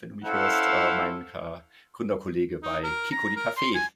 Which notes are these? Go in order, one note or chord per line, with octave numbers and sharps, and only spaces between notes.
C#4 E4 A4 C5 F5 F#5
D#4
A#4
A#5
A#4
C6
G#5